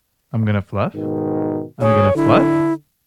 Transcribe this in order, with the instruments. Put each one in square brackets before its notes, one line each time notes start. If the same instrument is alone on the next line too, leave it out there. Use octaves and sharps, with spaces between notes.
[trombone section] G#2 B2 D#3
[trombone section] D2 G#4 [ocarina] C#5
[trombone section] D3 [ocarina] E4